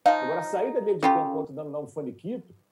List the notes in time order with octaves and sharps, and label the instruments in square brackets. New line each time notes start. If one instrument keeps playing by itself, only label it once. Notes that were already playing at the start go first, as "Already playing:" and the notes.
[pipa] F3 D#4 [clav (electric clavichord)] F5
[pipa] C#3 F4 G4 [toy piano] C#4 A4 B5